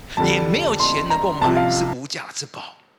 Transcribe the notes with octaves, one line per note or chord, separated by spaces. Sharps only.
F2 D3 G3 A5
C6
A#5
C2 C3 F3 A5
F5